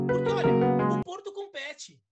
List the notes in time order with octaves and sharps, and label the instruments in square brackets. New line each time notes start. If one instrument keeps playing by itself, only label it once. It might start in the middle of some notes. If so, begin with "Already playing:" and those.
Already playing: [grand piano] C#3 F#3 A#3
[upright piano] B4
A#4
[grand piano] C#3 F#3 A#3 [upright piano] A#4
[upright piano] B3
G#3